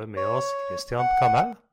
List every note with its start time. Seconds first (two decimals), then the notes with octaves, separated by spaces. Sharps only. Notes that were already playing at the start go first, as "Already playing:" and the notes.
0.17 C#5
0.99 F#5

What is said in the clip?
vi med oss Christian Kamhaug.